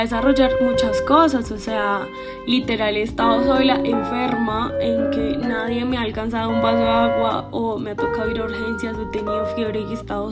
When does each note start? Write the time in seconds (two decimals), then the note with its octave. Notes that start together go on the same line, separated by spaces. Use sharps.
0.10 C5
1.68 C5
3.20 C#4 F4 F#4 C#5 B5
3.92 A4 F5 G#5 A5 E6
4.32 A6
4.69 C#5
4.97 C#4 D4 D5
5.41 B4 F#5 A6
6.49 C#5 F5 B5
7.98 A#4
9.27 D#5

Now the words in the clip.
desarrollar muchas cosas, o sea, literal he estado sola, enferma, en que nadie me ha alcanzado un vaso de agua o me ha tocado ir a urgencias o he tenido fiebre y he estado